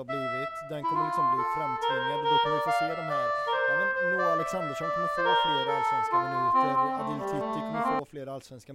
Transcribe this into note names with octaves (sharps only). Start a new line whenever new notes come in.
E5
E4
F4
A4
A#4
C5
A#4
A#4
D5
F5
E5
D5
A#4
C5
C5
D5
E5
E5
D5
C5
A#4
A4
F4
C4
C4
A3
G3
A3
A#3
C4